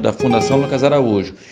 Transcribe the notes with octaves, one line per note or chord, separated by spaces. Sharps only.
G#4
G5
G#4
C5